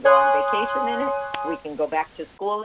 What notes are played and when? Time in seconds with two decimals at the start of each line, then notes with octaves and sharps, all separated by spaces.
0.05 C#5 G#5 C6 D#6 F#6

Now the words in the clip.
go on vacation in it, we can go back to school